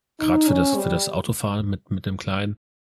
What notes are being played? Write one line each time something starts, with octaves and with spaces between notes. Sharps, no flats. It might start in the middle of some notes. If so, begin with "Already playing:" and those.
D#4
C#4
G3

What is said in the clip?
gerade für das, für das Autofahren mit, mit dem Kleinen